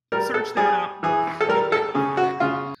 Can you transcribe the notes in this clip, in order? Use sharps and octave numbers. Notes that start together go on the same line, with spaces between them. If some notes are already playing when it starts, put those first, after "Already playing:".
G3 A#4
A4
G3 G#4
E3 G#4
A4
G3 A#4
A4
C#3 G#4
F#4
C#3 F4